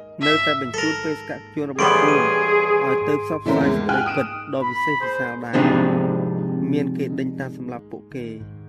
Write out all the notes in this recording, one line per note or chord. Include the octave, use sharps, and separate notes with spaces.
E5
A4 A#4
A1 G3 B3 G#4 C6 D7
D#7
E3 A3 C4 C#4 A#4 C5
E2 G#3
G5 G#5 F6 F#6
D#6 D7 E7
B5
C5
C3 F3 G#3 C4 D4 D#4